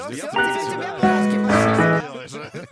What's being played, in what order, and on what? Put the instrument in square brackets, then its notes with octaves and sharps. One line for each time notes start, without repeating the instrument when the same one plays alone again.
[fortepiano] G4 F#6 [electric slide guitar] A#5
[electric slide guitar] G#3 B4 [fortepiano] F#4
[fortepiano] A1 A2
[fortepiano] E3 [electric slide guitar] G#4 D#5